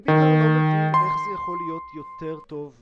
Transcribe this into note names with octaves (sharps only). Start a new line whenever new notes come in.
D#3
C6